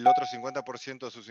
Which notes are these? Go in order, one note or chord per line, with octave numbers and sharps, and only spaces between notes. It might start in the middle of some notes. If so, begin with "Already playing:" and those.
F#5